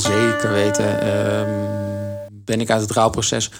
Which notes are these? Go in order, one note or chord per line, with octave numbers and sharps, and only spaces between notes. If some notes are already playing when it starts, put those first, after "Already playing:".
D4
D5